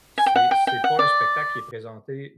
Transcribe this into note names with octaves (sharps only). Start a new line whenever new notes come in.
G#5
G5
F#5
G5
G5
F#5
D5